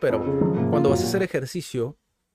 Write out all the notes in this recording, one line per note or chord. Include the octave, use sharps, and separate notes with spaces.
F2
C#3
D#3 F3 F#3
G#2 C3 A#3
F4
F2 G#2 F#3
A#2 F#4